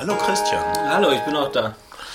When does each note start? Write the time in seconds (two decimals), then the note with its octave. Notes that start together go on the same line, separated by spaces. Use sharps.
0.10 G#3 D#4 A#4 G#5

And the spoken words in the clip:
Hallo Christian. Hallo, ich bin auch da.